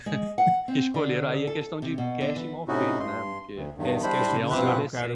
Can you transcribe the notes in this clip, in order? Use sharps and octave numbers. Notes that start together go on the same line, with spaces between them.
G#3
F#5
C4
D3
A4
A4
C3
B2
D3
E3
A2 C3 C#4 D#4 E4 F#4
G2 C6
D2
E2 G2 D#3
G3 D4 E4 C5 B5
G2 F3 C4 E4 B4 F#6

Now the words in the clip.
que escolheram. Aí a questão de casting mal feito, né? Porque é, esse casting é, bizarro, cara.